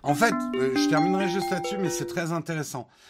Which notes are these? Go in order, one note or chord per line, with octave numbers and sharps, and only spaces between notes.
D4
B3
G4
D4
G5
F4
G5
B4
F4